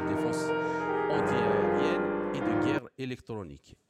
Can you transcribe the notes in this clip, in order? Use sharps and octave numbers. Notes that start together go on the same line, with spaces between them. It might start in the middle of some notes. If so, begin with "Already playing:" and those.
Already playing: F2 C3 D#3 A#4
A#4
A#4
A#4
G#4
G4
G#4
G#1 G2 F3 A#4
G#4
G4
F4
C4
D4
A#1 G#2 D#3 F4